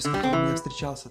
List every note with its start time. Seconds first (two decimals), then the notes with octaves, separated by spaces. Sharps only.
0.05 D3
0.14 G3
0.23 C4
0.33 E3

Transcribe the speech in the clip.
с которыми я встречался